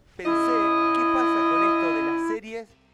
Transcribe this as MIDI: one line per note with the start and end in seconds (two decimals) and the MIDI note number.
0.25 2.25 49
0.25 2.33 64
0.25 2.25 75